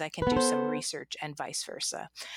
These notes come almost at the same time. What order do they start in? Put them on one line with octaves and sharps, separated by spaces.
B4 B3 A4 C5